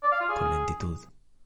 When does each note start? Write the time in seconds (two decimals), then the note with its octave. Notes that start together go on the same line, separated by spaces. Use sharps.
0.03 D5
0.12 F5
0.21 F4
0.29 G#4